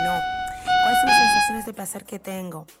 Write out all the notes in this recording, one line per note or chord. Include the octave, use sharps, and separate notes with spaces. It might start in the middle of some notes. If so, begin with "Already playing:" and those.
Already playing: F#5
F#5
G#5